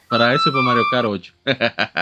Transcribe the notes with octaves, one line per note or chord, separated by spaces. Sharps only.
E6
E6
D6
C#6
D6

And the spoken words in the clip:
Para eso fue Mario Kart 8.